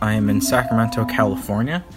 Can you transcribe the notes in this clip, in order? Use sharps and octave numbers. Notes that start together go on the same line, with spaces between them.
C#4
C4
E5
F5
B3
G#5
C4